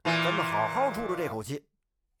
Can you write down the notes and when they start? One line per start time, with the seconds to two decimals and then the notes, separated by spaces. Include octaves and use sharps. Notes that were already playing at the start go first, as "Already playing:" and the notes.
0.05 A#2 E3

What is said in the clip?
咱们好好出出这口气。